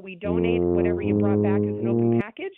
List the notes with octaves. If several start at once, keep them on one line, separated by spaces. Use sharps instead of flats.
F2
G#2
A#2